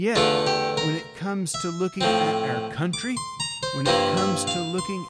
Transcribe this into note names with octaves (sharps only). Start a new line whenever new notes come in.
E2 D3 A3 D4 F4
G4
A#4
E5
A2 F3 C4
D6
C6
A#5
C5
G2 F3 A#3 E4 C5
E5
F5
C6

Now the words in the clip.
yet, when it comes to looking at our country, when it comes to looking